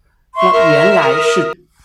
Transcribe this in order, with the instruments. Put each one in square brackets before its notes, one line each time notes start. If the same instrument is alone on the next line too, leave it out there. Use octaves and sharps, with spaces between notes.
[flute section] E5 C6 C#6
[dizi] A#4 [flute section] E5
[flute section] D#6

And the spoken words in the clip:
那原来是